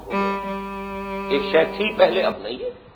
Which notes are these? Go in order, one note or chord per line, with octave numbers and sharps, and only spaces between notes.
G3
G3
A3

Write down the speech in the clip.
ہو گیا۔ ایک شے تھی پہلے، اب نہیں ہے۔